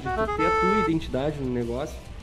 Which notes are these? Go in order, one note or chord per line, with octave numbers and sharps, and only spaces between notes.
F#4
A3
G#4
A4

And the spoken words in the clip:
de tu ter a tua identidade no negócio.